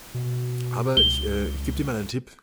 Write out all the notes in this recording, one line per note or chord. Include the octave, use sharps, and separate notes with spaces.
B2
C#2 G7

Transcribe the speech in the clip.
aber ich, äh, ich gebe dir mal einen Tipp.